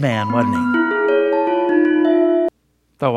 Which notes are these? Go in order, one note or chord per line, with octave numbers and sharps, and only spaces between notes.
B5
B3
F6
E4
G#4
C#5
A5
F4
D#4
F4
E5